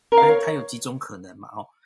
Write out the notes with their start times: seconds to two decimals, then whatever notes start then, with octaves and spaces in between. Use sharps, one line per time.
0.12 A#4
0.17 F5
0.23 A#4
0.28 C#5